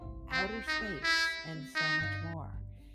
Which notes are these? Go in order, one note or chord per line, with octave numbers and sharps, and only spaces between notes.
C4
D#4
E4
D#4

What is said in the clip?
outer space, and so much more.